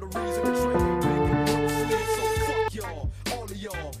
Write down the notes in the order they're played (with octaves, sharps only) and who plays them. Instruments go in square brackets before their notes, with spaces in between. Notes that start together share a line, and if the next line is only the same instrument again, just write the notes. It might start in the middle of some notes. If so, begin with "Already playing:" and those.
[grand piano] F4 [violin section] B4
[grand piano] B3
F3
[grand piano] D3 [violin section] A4
[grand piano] D3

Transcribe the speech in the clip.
the reason that Dre ain't been getting no sleep. So fuck y'all, all of y'all.